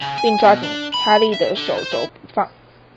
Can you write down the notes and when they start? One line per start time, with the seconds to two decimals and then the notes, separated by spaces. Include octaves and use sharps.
0.02 C#3
0.18 G#5
0.44 B2
0.63 D4
0.94 B5
1.34 E5
1.57 D3
1.78 C5
1.93 E4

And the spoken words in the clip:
并抓紧哈利的手肘不放。